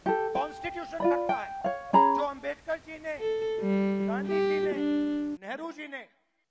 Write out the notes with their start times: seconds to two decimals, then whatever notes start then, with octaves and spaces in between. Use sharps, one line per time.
0.06 G4 A4
0.35 G5
1.00 F4 D5 B5
1.29 G5
1.64 C#5 F5
1.93 C#4 G#4 A#5 B5
3.19 A4
3.60 G3
4.27 G4
4.75 D4